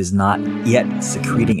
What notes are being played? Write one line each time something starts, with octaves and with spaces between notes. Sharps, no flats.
A2 G#3 D4
C#3 G#3 B3
E2 C#3 E3 B3 D4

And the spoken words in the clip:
is not yet secreting